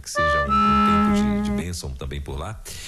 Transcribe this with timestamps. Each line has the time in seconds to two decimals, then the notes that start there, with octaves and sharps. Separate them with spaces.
0.16 D5
0.50 G#3 E6